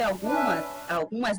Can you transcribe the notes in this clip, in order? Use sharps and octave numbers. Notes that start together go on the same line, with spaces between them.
C#4 D4 B4 E5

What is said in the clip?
alguma, algumas